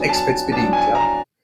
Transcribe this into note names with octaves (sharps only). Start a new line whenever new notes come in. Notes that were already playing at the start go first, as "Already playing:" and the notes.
Already playing: F#3 B3 D4 G#5
A5
F#3 B3 D4 A5
G#5
A#5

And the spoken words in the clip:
Expats bedient, ja.